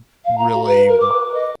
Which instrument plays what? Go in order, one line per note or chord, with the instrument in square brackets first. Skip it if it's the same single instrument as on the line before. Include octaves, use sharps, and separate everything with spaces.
[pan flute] F5
A#5
F#4
B4
A#4
D6
B4
D#5